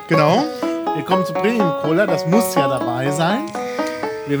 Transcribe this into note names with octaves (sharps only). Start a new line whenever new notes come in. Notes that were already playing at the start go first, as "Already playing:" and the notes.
Already playing: G#4
C#5
B3
E4
G#4
C#5
F#3
C#4
E4
F#3
F#3
C#4
E4
F#3
G#3
B3
D#4
A4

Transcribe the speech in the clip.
Genau. Wir kommen zu Premium Cola, das muss ja dabei sein. Wir